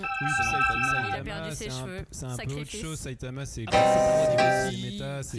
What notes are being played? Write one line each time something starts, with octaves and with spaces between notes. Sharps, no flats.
G5 E6
B2 G3 C4 D#5
C3 G4